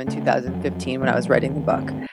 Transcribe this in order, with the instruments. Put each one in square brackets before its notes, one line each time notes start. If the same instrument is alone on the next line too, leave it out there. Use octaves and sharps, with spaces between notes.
[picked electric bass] C#3 A3
F2 F#3
A#2 F3 G3 A#3
E1 B1 D#3
D2 G2 D3 C4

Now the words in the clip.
in 2015 when I was writing the book